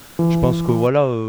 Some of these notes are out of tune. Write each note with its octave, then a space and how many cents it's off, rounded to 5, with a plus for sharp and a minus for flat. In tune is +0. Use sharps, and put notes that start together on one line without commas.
E3 +30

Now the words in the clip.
je pense que voilà,